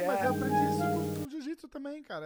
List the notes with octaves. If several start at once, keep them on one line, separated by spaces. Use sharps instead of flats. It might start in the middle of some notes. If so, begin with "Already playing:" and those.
G2 D#3 G#3 G5
G#5
F5